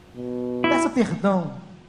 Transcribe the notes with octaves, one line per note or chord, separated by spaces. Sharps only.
B2
E4